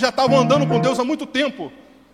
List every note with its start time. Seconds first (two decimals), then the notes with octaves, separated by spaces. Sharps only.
0.27 D#3 A#3
0.55 D#3
0.69 F4 A#4
0.76 F3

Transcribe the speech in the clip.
já estavam andando com Deus há muito tempo.